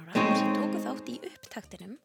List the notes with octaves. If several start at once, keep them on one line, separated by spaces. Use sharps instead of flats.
G#3 C4 D#4 G#4 C#5